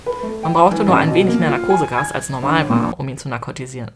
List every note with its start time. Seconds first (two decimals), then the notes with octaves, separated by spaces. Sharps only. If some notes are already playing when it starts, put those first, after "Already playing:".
0.06 B4
0.23 A3
0.43 G5
0.71 E3
0.88 A1
1.07 B2
1.28 A#3
1.49 F4
1.70 G#5
1.98 G#6
2.42 G1
2.70 A#2